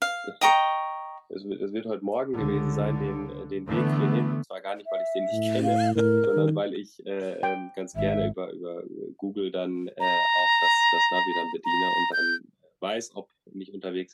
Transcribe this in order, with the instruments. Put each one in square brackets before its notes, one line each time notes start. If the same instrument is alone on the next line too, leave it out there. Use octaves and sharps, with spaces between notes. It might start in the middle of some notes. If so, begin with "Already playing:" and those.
[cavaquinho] F5
D#5 G5 A#5 C#6
[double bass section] C#2 D3
D3 E3 A3 B3
[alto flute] E5
[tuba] A2
[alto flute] F5
[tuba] A2 [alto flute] A#4
[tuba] D#3
[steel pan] G5
[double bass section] G#1 [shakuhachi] E5
[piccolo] A#5
A#5
G6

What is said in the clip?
Es wird, es wird heute Morgen gewesen sein, den, den Weg hierhin. Und zwar gar nicht, weil ich den nicht kenne, sondern weil ich äh, ähm, ganz gerne über, über Google dann äh, auch das, das Navi dann bediene und dann weiß, ob nicht unterwegs